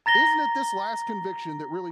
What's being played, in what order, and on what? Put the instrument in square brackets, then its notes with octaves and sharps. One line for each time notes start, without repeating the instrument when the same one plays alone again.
[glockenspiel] A#5 A6 A#6 G7